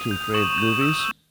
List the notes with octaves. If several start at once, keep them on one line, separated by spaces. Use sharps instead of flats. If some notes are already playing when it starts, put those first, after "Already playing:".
Already playing: D#6 D#7 F7
G6
C#6 E7 F#7
G6
E6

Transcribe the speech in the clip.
to create movies,